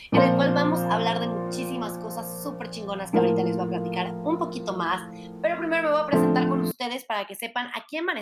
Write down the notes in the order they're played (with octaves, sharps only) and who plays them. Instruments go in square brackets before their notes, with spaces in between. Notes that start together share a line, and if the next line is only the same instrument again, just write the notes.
[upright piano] A#2 F3 C4 F4 C5
A2 F3 A#3 F4 A#4
D3 F3 A3 C4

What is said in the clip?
en el cual vamos a hablar de muchísimas cosas súper chingonas que ahorita les voy a platicar un poquito más. Pero primero me voy a presentar con ustedes para que sepan a quién van a